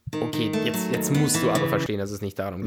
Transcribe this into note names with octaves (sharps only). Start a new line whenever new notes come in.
D#3
D#3
A3
F#3
D#2
B3
E3
C#3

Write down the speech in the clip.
okay, jetzt, jetzt musst du aber verstehen, dass es nicht darum mhm.